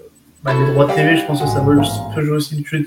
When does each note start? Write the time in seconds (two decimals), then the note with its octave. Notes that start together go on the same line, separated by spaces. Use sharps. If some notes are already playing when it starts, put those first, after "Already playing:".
0.47 E4 F#4 A4
0.89 G3 B4 F5 G5
1.40 A1 G#2 G#3 F#4
1.77 E2 A#3 F5